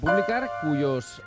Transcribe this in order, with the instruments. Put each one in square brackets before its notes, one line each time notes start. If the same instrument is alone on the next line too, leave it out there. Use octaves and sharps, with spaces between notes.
[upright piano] D5 F5 C6 F#6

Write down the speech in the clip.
publicar, cuyos...